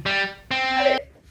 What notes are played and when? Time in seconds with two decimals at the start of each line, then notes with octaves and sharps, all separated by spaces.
0.06 G3
0.51 C4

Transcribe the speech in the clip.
A ver,